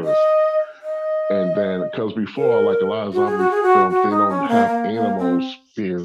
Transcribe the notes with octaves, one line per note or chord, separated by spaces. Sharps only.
D#5
D#5
A#4
F#4
G#4
F#4
G#4
F#4
F#4
D#4
C#4
C4
A#3
A#3
A#3
C4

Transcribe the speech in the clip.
alphas. Mm. And then, because before, like a lot of zombie films, they don't have animals being